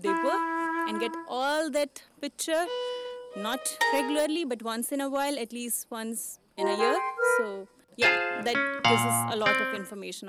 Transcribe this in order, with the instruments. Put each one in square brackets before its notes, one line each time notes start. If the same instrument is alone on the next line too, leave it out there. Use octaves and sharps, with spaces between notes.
[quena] E4
[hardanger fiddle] B4
D#5
[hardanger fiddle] G#4 A#4 [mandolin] A#5
[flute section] F4 G4 D#5 A#5
G#4 A#4 G5 C6
G5 C6
A#4 B4 F6
[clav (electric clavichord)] F4 G#4 C5 A5
C#4
A#2 F5 F#5
C4 D5